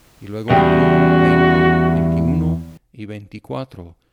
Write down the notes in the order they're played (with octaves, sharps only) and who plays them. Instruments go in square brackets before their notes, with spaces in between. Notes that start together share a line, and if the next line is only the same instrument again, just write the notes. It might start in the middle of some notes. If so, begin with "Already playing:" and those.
[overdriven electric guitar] E2 [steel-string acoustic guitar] C#3 G3 G5 [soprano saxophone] F#4